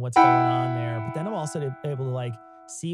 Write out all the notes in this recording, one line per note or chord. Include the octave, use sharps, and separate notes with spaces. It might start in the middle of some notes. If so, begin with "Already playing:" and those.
E4 F#5 G5 B5